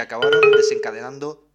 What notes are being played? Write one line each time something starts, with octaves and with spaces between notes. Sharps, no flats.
A4
A4
G#4
A4